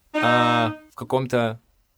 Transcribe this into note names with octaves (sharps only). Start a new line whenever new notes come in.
D#4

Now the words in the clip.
а, в каком-то